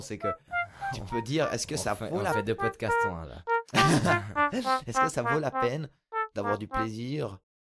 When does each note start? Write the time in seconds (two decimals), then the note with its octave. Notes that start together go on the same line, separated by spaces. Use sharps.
0.23 E5
0.53 F5
0.82 G5
1.11 A#5
1.41 D5
2.30 A#4
2.59 G4
2.89 A#4
3.48 A#4
3.77 G4
4.07 F4
4.37 D4
4.66 C4
4.95 C4
5.24 A#3
5.54 C4
6.14 A4
6.43 A#3
6.73 C4